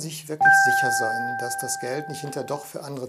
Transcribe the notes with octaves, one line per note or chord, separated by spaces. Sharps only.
G5 G6